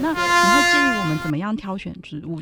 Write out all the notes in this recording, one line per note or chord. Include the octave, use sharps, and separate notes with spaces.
F4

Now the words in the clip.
那你会建议我们怎么样挑选植物？